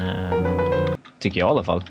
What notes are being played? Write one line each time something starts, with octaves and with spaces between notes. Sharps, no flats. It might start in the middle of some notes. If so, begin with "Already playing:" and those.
Already playing: A#4
F2 D3 F#3 A#4
B4
B4
C5